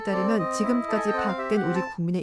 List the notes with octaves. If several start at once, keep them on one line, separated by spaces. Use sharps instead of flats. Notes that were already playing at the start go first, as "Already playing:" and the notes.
Already playing: A4
C4 D5
C4 D#5
E4
A4
G#5
G5
C4 F#5
F5
G4 E5
F#5
C4
A5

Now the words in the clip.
따르면 지금까지 파악된 우리 국민의